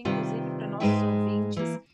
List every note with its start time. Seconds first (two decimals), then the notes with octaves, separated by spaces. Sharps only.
0.05 C3 D#3 G3 F4 B4
0.80 G#2 G#3 D#4 B4 E5 G5
1.57 E3 A#3